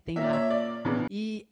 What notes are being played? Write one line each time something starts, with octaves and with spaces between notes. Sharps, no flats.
A#2 A#3 C#4 E5
D5
C#5 E5
D5
C#3 E3 B3 D4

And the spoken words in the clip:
tem lá. E